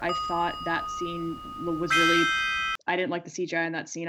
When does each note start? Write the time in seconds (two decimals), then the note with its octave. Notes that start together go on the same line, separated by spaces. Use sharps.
0.09 D#6
1.90 E6 G6 B6 C7 D#7 G7